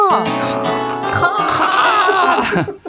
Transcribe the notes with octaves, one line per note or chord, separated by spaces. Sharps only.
A3
B2 F#3 C4 C#4 D#4 B4
B3 E4 F#4 G#4 A4 B4
G4 C5
D#4 F4 F#4 C#5
F4 F#4 C5 E5 G#5